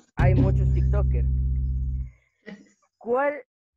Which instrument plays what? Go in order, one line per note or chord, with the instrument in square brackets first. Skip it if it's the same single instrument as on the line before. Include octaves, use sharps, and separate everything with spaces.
[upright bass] G1 C2